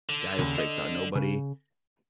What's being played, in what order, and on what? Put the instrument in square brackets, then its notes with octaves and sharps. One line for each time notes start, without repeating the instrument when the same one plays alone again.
[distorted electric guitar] D3
[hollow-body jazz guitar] D#2 C#3
D#5
C#3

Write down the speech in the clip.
Guy who strikes out nobody.